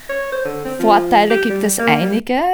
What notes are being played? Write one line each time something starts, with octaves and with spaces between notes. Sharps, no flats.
C#5
C5
D3
C4
F3
G4
G3
A#3
G3